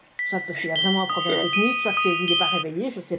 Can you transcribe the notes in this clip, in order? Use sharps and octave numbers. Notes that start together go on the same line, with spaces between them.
B6
G7
D#6
D#7
D#6
G7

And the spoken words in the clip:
Soit parce qu'il a vraiment un problème technique, soit qu'il n'est pas réveillé, je sais